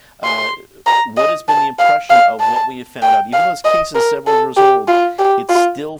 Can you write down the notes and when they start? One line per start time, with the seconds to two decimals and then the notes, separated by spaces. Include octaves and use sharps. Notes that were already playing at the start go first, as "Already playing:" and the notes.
0.24 C6
0.87 A#5
1.17 D#5
1.48 A5
1.79 F5
2.10 F5
2.40 A5
3.02 G5
3.33 F5
3.64 D#5
3.95 A#4
4.26 A4
4.57 G4
4.88 F4
5.19 G4
5.49 F4